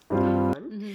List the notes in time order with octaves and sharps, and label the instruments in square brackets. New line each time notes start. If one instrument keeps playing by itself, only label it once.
[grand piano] G2 G3 C4 F4